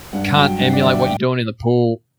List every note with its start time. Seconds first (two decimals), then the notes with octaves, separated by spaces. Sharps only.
0.13 G2 F#5
0.36 F#3 G5
0.59 G2 F#5
0.73 D5
0.82 D3 E5
0.99 G5